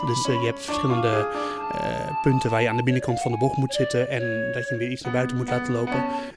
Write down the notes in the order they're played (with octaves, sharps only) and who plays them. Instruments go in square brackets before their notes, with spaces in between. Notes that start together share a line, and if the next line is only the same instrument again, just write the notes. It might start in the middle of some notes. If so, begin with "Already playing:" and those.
Already playing: [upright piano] D4 [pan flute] B5
[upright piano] C#4
[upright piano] D4 [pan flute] C#6
[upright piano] F4 [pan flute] C#6
[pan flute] D6
[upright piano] G#4
D4
[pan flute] A5
C#5
D5
F5
F#5
G#5
C#5
D5
C#5
[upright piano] B3
B3
B3
[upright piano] C#4 [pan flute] A5